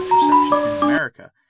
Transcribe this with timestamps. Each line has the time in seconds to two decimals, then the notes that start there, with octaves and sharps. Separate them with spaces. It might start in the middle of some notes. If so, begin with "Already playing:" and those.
Already playing: F#4
0.11 A#5
0.22 D4
0.32 B5
0.52 D5 D6
0.82 D4 D6